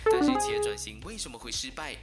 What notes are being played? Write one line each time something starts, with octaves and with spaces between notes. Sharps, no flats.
A4
F#4
D4
C4
G#4